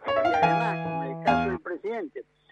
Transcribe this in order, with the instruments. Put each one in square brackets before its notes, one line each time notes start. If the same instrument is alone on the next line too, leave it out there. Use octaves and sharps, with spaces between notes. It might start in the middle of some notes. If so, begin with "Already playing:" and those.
[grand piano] C#5
E5
F5
G5
E3 F5 G#5
E3
E2 F5 G#5